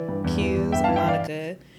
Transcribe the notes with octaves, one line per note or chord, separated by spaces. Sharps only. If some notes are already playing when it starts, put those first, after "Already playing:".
Already playing: E3 D5
G2
E2
E3
E2
G2 E5 G5
E3 F5 A5
E5 G5
E3 D5 F5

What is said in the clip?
cues Monica,